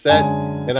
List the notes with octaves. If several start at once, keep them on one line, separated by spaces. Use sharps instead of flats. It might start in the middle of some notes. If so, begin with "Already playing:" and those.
F#2 D3 G#3 G#5